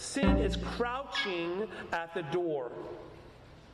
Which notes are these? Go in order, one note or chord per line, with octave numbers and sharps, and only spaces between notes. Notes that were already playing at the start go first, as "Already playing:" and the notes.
A#1 G3
G#6 C#7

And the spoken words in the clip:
sin is crouching at the door.